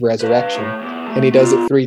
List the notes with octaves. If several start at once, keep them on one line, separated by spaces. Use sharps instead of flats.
B4 F5
A2
E2
A3
B3 F4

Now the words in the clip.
resurrection and he does it three